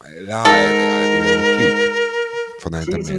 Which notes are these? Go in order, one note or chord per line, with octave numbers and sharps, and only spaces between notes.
G#2 A4 A#4